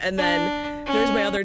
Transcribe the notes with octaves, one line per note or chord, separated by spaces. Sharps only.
D4
C#4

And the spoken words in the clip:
And then there's my other